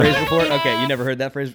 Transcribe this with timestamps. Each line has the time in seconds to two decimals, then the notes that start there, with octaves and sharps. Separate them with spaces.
0.05 F4
0.16 A4
0.28 C#5
0.39 D#4
0.51 E4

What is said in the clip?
phrase before? Okay, you never heard that phrase.